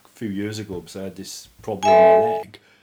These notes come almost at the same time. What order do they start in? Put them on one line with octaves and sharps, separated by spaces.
G#5 E5 A4